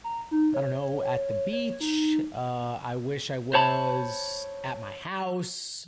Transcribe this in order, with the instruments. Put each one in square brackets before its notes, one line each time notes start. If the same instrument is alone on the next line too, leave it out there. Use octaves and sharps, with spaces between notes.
[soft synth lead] A#5
D#4
C#5
C#5
D#4
[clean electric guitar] C5 C#5 A5 B5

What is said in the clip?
I don't know, at the beach. Uh, I wish I was at my house.